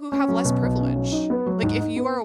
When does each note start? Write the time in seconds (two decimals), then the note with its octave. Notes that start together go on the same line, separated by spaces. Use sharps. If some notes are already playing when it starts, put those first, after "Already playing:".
0.12 C#4
0.28 F#3
0.45 B2
0.63 B1
0.79 C#4
0.96 F#3
1.12 D#4
1.30 B3
1.46 F#3
1.63 G#2
1.80 D#4
1.96 B3